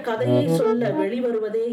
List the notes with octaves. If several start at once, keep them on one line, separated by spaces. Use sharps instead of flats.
B2
E3
A4
C#3
D#4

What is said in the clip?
கதையை சொல்ல வெளிவருவதே